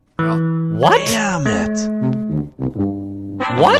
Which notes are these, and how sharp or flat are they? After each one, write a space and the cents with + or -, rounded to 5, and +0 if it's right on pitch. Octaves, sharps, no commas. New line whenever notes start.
E3 -15
C#5 +5
A3 -45